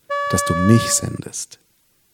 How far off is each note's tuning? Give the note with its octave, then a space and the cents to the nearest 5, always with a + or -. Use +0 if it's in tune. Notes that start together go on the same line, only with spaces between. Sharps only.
D5 -45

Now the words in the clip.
dass du mich sendest?